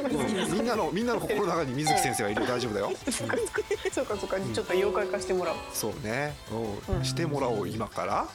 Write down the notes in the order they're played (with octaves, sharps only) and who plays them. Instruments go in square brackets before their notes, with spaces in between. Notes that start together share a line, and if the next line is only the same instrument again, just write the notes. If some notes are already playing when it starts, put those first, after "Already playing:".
[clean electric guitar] A3 A#3 F#4
[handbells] F#5 G5
[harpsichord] G3 D4
C3 F#3 E4
F#4
B2 G3 C#4 G#5
C4
[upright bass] C3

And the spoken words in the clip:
みんなのみんなの心の中に水木先生がいる大丈夫だよ、そうかそうか。ちょっと妖怪化してもらう。そうね、してもらおう今から？